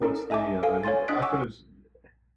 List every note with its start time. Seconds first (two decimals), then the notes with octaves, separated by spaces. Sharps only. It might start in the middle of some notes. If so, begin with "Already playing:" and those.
0.02 C#4 D#4 A4 A#4
0.30 D#5 E5 G#5 A5 D6
0.63 A4 F5 G#5
0.83 C#5 F5 G#5 C6 A6
1.08 D4 D#5 D#6 F#6 B6 D7
1.22 F#5 G#5 C#6 D6 E6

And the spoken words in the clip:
What's the? Uh, I mean, Akko's.